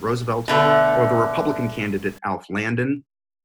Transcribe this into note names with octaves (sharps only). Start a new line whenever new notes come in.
B2 D3 A3